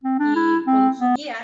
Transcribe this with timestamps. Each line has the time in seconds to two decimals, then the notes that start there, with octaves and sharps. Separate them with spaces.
0.04 C4
0.19 D4
0.35 E4
0.67 C4
0.99 B3